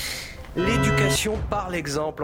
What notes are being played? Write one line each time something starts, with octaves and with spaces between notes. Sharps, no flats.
C#3 C4 B4 E5 G6